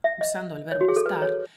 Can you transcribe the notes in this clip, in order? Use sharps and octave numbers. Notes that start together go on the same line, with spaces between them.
E5
D#5
C#5
F#4
G#4
A4
B4
C#5